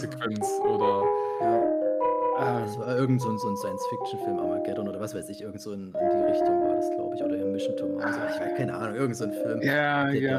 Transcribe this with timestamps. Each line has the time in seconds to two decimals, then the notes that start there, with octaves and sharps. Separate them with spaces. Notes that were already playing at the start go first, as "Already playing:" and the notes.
Already playing: D#4 D#5
0.41 G4 G5
0.61 G#4 G#5
0.81 B4 B5
1.01 G#4 G#5
1.40 F4 F5
1.52 D5
1.60 D#4 D#5
1.82 C5
2.01 B4 B5
2.21 B4 B5
2.32 G5
2.41 G#4 G#5
3.21 B4 B5
3.41 B4 B5
3.60 C5 C6
3.80 B4 B5
4.01 G4 G5
4.21 F4 F5
4.41 D#4 D#5
5.95 D#5
6.00 F4 F5
6.20 D#4 D#5
6.40 F4 F5
6.61 D#4 D#5
7.20 D4 D5
7.40 B4
7.60 C5
7.80 D4 D5
8.00 D4 D5
8.20 D#4 D#5
8.41 F4 F5
9.20 D#4 D#5
9.36 C5
9.40 D4 D5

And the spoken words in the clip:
Sequenz oder ja. äh, Es war irgend so ein, so ein Science-Fiction-Film, Armageddon oder was weiß ich, irgend so in, in die Richtung war das, glaube ich, oder Mission to Mars, oder ich weiß keine Ahnung, irgend so ein Film. ja, ja.